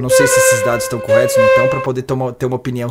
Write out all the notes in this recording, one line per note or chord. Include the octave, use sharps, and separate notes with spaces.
C5
B4
C5
C#5
C5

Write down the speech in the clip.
Não sei se esses dados estão corretos, não estão, para poder tomar, ter uma opinião,